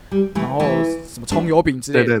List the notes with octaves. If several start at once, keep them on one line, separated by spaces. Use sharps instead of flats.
G3
E3 A3
E3 A3
A3 D4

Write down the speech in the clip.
然后什么葱油饼之类的。